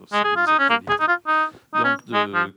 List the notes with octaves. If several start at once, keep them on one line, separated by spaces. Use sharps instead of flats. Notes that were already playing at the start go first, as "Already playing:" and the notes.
G#3
G#4
F4
D#4
C#4
A#3
G#4
D#4
F4
D#4
D#4
C#4
G#3
F3